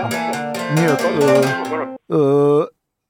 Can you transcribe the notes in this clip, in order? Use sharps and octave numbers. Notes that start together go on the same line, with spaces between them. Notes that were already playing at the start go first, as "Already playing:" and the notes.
Already playing: A#3
E3 A3
D3
F3 A3
D3 A#3
C4
F3 A3 A#3
A#2 D4
C4
A#3
F3 A3 C4
A#2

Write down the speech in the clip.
классом. Нет, вот э, э,